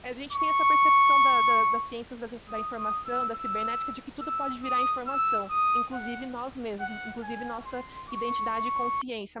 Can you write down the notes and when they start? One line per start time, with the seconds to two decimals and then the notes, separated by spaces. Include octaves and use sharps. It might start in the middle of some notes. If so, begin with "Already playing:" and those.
0.32 C#6
2.48 D#6
2.77 D#6
3.06 E6
3.34 E6
4.21 E6
4.63 D#6
5.07 E6
5.50 D#6
5.93 F#5
6.80 F#5
7.23 G#5
7.66 C6
8.09 C#6